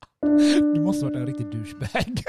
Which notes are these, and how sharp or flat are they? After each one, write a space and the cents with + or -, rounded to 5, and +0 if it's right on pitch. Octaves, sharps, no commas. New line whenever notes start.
D4 +15